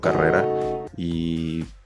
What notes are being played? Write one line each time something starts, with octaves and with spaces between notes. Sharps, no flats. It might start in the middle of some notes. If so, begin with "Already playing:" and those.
C#3 A3 D#4 F#4